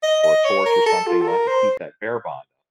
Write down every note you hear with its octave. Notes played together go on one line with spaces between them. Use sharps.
D#5
D#5
C#5
A#4
A4
F4
A4
A#4
C5